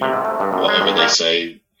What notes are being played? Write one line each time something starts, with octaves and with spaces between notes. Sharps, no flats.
C3
G#2
A3
G2
F#2
G#3
G2
A#3